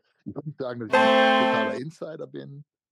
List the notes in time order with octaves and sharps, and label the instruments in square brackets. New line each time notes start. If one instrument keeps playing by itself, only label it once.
[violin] A3 [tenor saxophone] C4 [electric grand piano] C5 A5 [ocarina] G5